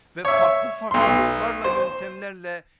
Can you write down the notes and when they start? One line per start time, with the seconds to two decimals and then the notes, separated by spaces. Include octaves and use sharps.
0.25 C#5 E5
0.91 B1 C6
1.64 C5